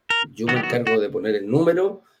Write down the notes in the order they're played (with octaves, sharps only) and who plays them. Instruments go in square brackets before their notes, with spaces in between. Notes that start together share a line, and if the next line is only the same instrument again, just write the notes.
[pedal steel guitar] A#4
D#3 F#3 B3 F#4
G4
F#4
F#4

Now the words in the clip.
yo me encargo de poner el número,